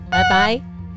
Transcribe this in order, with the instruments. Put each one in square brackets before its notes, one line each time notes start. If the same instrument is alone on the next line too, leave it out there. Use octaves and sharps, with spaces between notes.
[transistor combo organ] F#5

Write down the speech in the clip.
拜拜。